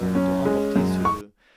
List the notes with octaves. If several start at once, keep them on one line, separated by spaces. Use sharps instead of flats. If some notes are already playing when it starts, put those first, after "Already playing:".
Already playing: F#2
C#4
G#3
F#2
C#6